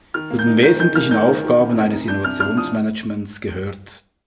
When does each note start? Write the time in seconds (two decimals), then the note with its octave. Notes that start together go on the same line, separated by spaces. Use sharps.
0.14 D#3 F6
0.30 A#3
0.39 G6
0.47 D#4
0.63 D#3 G6
0.79 D#4 G6
0.95 A#3 F6
1.11 D#4 G6
1.27 D#3
1.44 D#3
1.60 C3
1.76 D#4
1.93 D#4
2.08 D4 G6
2.24 C3 F6
2.40 D4 F6
2.57 F3 D#6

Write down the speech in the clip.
Zu den wesentlichen Aufgaben eines Innovationsmanagements gehört